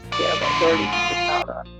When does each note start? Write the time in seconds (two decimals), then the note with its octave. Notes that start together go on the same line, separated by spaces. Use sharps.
0.12 G#3 D5
0.41 E2 D3
0.66 G#2
0.93 F4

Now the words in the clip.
结尾，就是里面到的